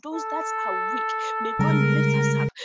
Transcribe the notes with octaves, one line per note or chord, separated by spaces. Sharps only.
A4
C#3 G3 G#3 A#4